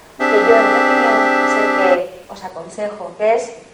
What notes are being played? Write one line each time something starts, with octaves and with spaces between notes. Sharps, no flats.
C4 D4 G4 G#4 E5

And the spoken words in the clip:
que yo, en mi opinión, es el que os aconsejo, que es